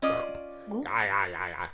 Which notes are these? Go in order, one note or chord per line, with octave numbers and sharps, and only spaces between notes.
C#4 F4 D5 D#5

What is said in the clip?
Right. Aye, aye, aye, aye.